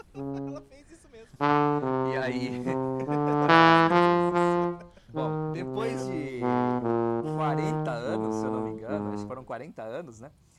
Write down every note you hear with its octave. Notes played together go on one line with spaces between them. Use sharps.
C#3
D3
C3
B2
C3
D3
E3
F3
F3
D#3
C3
B2
A#2
D#3
A2
G#2